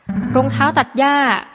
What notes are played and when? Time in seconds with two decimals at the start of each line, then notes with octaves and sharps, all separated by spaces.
0.09 G3
0.16 G#3
0.23 B3
0.30 A2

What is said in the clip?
รองเท้าตัดหญ้า